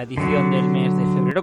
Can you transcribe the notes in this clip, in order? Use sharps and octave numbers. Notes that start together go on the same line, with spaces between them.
D3 F#3